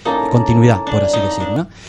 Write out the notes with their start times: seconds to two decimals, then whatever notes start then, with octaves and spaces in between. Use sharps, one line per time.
0.05 A#3 C#4 D#4 E4 A4
0.87 D4
1.13 D#4
1.40 D4